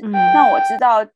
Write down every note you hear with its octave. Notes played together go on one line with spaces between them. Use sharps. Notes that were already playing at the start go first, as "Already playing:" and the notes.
G5